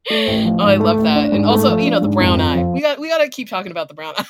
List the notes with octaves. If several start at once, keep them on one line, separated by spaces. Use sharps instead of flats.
A3
A1
F3
G#2
A3
A1
D4
G#2
A3
F3
D4
G#2
F2
F2
F3